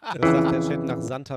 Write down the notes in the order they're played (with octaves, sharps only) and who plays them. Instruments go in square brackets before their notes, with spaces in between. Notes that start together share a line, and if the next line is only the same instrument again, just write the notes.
[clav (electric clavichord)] F2 C#3 E3